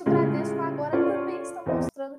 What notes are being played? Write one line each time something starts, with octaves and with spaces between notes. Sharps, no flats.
A2 C#3 G3 G#3 F4
C#4 F4 A4 C#5 D5
E2 C4 C5 D#5